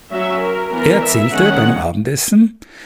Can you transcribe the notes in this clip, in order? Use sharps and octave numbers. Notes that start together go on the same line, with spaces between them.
F#3 C#4 E5
A#4
E3 B3 A#4
E5
D#3 G#3 C#4 F#5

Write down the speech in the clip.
Er erzählte bei einem Abendessen,